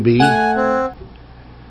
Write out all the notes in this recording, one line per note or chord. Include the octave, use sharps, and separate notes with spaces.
A3 F#5 G#5 F#6 G#6
C4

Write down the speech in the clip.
be